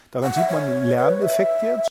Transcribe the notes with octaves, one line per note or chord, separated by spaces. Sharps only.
F#5
E5
C#5
B4
C#5
E5